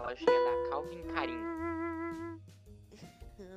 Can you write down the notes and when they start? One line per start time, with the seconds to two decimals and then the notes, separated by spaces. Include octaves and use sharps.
0.20 E4
0.27 F4 B4
1.02 E4